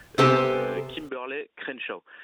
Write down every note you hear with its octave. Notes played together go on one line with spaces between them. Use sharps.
C3 B3 G4 A4 C5 G#5